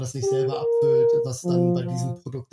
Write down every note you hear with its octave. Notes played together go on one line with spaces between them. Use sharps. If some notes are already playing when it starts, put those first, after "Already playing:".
G4
A#4
F3
F3